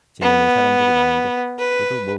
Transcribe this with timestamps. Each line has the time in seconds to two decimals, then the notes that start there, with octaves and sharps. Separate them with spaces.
0.22 B3
1.59 B4